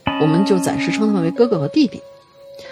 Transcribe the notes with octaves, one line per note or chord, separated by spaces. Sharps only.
C#4 D#5 A5 B5